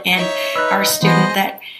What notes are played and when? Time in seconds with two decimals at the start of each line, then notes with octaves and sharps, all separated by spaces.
0.16 D#4 C#5 E5
0.56 D#4 B4 E6 F#6
1.03 E3 B3 G#4 C5 D#5